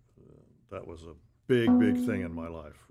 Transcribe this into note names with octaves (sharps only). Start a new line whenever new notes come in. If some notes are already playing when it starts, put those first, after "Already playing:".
B3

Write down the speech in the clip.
Uh, that was a big, big thing in my life.